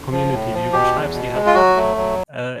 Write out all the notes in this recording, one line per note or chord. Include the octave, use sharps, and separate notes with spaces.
F3
A2
F3
B2 G4
E2
B2
G#3
F4
F#3 F#4
A3
F#3